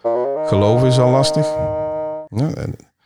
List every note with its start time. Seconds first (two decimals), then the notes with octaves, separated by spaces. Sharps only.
0.04 A#2
0.15 B2
0.25 C#3
0.36 D#3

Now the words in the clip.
Geloven is al lastig. Ja, en